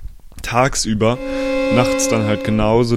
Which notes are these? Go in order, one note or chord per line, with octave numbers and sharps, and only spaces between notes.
C#4 C5